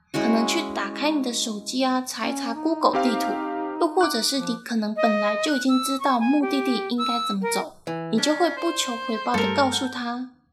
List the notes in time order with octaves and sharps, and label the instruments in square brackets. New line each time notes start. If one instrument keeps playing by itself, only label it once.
[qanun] G#3 C#4 E4 F#4
[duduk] C#4
D#4
[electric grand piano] C4 G4 F5
D6 F#6
[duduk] F3
[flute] D#5
F#6
E6
C#6
G#5
G4
E6
A#4
[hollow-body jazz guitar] E3
[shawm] C#4 [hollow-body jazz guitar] D4
[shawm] C5
[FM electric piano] G2 G3 A3 [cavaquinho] A4 A#4
[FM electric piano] F#5 G6